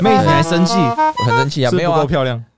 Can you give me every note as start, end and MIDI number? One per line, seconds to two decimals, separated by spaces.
0.05 0.20 60
0.26 0.41 64
0.43 0.67 52
0.69 0.93 58
0.97 1.09 63
1.17 1.25 83
1.30 1.42 70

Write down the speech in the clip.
妹子，你还生气？我很生气啊，没有啊，够漂亮。